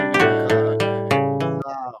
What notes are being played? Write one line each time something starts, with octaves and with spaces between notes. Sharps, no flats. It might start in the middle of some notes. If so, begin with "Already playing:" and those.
Already playing: G3 D4
G4
A2 F#4
A2
G3
C#3
E3